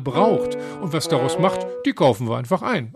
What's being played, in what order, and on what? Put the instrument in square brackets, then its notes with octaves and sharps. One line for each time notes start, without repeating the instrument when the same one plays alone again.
[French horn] D3 [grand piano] B3
[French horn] E3
F#3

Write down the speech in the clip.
braucht und was daraus macht, die kaufen wir einfach ein.